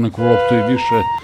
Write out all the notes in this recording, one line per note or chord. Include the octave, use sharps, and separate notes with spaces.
B4 F5
A#5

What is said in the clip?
neku loptu i više,